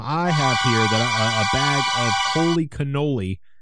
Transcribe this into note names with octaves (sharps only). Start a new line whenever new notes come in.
G5 B5 C#6 D6 F#6